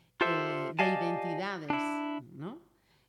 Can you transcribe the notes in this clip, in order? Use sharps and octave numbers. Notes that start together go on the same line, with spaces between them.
F4 G4 A4 C5 E5
G4 D5 D#5 F5 G#5 A5
D4 E4